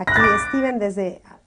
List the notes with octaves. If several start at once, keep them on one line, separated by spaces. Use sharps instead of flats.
D6 F#6 A6 A#6 D7